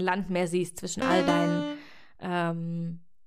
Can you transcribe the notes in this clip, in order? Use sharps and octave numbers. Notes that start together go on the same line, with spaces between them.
C4
E4
C#4
D4